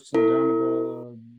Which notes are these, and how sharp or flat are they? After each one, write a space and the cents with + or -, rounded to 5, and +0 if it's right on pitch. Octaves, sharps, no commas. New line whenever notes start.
E4 +0 A4 +40